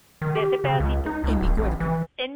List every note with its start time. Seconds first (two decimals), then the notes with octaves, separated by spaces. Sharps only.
0.22 D#3
0.36 G4
0.64 C#3
0.80 C#2
1.06 D#4
1.24 C#2
1.41 D1
1.57 A1
1.80 E3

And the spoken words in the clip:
de ese pedacito, En mi cuerpo. en